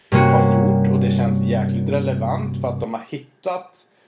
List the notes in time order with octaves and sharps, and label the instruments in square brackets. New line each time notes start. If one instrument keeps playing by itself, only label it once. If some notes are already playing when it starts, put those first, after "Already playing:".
[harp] G2 C3 A#3 C#4 F#4